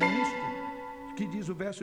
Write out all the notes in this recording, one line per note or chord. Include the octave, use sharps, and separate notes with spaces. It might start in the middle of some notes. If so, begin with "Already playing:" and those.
C#4 B4 A5 C7